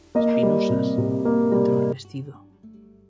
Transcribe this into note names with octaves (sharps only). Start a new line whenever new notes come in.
A#3 D#5
G3
C3
C3
A#3
G3